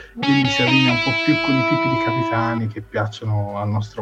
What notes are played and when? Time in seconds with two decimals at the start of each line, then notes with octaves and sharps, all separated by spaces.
0.23 C#4
0.45 C#4
0.67 D#4
0.88 E4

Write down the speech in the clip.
Quindi si allinea un po' più con i tipi di capitani che piacciono al nostro